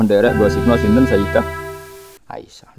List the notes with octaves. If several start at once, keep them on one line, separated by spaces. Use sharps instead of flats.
E2 D3 B3 E4 G4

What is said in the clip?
nderek gosipno sinten Sayyidah Aisyah.